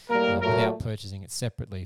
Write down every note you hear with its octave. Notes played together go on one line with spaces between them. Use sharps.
A2 G3 A#3 A#4
A#2 F#3 A3 A#4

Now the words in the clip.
uh, without purchasing it separately.